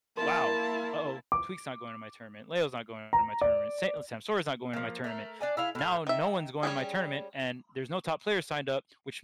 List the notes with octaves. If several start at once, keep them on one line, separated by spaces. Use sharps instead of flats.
A#3 E4 A#4 A5 C6
D6
A#5
D5
F3 A#3
A3 A#4
D4 D5 G#5
E4 G#4 F5
A2 F5
D#3 E5
G3 C#4 G#4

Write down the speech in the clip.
Wow! Uh oh, Tweek's not going to my tournament. Leo's not going to my tournament. Samsora's not going to my tournament. Now no one's going to my tournament, and there's no top players signed up, which